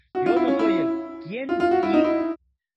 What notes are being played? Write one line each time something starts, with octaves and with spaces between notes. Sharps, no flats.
F#4
F4
E4
C#4
E4
F4
F4
F#4
E4
D#4
E4